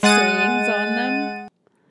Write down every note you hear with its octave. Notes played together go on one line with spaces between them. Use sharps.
G#3 F#5 A6 D#7